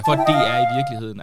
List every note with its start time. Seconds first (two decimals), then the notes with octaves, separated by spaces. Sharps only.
0.04 A5
0.11 E4
0.18 G5
0.25 D#5
0.33 F5